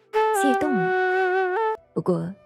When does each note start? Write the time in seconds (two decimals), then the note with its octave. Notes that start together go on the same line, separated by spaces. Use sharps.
0.14 A4
0.36 G4
0.58 G4
0.62 F#4
1.56 A4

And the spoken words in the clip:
气动了，不过。